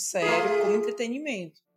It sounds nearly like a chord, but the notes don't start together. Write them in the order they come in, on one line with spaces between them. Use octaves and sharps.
G#4 F4 A3